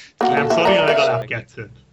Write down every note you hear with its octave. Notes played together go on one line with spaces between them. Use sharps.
A#3 F#4
A4
A#3 E4 E5
D5 E5 A#5
A#4 E5 F5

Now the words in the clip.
Nem, Szorin legalább kettőt.